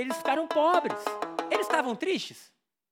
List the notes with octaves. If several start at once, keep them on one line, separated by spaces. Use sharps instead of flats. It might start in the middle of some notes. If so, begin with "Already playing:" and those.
E4
E4
E4
D4
G#3
G#3
E3
E3
G#3
B3